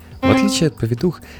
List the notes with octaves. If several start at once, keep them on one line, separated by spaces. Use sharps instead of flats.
C4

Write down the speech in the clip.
В отличие от повитух,